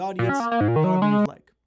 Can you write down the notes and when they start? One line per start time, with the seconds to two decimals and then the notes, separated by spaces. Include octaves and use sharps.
0.19 A#2
0.29 C#4
0.40 A#3
0.52 A#3
0.60 G#2
0.68 A#2
0.76 D#3
0.84 F#3
1.02 G#3